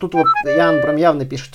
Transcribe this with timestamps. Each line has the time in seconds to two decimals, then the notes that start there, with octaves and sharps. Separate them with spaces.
0.14 G5
0.25 E6
0.35 G#5
0.45 D5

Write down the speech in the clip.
тут вот Иоанн прям явно пишет,